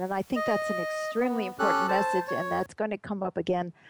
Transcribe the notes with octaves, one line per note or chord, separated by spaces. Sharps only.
D#5
B3
C#4 G4 A4 F#6
C5 A5
C#5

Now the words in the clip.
And I think that's an extremely important message, and that's going to come up again